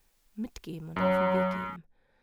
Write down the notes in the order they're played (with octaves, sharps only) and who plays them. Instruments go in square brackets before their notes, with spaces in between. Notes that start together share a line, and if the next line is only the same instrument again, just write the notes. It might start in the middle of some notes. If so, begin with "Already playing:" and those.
[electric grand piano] F#2 [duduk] F#3